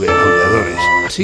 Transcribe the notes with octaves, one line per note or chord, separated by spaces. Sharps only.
F2 A4 D5
B5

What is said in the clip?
aulladores. ¿Ah, sí?